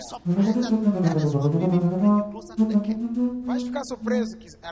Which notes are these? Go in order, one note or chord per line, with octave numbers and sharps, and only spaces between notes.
F3
G3
A3
B3
A3
G#3
F#3
E3
D#3
D3
C#3
D3
E3
F#3
F3
F3
F#3
G#3
A3
G#3
A3
A#3
B3
B3
A3